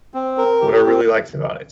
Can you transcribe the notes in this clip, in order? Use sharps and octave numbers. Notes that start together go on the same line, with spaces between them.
C4
A#4
G4
C4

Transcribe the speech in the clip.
what I really liked about it.